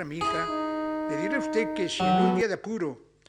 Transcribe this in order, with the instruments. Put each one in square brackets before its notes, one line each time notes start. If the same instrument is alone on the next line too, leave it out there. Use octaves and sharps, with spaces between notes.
[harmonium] E4 [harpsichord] G#4
[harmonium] D#4
[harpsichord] F#3 [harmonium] F#4 G4
[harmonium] B3 A4 B4 [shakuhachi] F#4